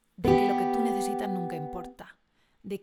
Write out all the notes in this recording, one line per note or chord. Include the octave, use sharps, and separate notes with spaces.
B3 G4